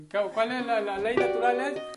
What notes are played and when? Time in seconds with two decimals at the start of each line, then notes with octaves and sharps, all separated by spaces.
0.60 C#4
1.17 F#4 G4 D5
1.76 D#5